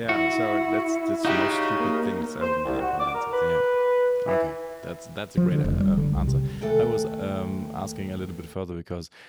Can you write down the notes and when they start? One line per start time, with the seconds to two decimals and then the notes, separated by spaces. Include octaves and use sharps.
0.09 E4 F#4
1.25 C#3 D#4 F#4 G4
1.80 A#3
2.41 C5
2.65 C2
2.80 F#4
3.00 D6
3.14 A#4
3.33 B4
4.28 E3
5.37 F3
5.52 D3
5.64 F1
5.80 G3
5.97 D3
6.14 C2
6.28 C3
6.61 D#2 A3 A4 B4 G5 G#5